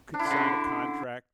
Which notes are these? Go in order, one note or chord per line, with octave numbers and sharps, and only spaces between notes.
D4
E4
D3
C#3
D3